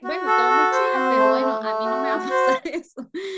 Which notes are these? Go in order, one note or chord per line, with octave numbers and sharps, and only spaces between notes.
F#4
A4
F#4
C5
C4
A3
A3
A3
F#4
F#4
C5